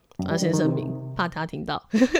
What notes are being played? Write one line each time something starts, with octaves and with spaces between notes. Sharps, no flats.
F#2
G3
D#3
D#3
C3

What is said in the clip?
啊，先声明，怕他听到，